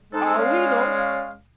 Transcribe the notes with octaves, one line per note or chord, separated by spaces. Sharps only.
G#3 C4 D#4 A4
C#4 D5 F5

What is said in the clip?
ha huido,